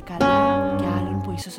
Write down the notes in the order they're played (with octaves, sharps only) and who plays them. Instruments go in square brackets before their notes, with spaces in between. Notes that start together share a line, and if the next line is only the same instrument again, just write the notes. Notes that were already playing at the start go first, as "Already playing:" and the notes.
[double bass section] G2 [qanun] C#4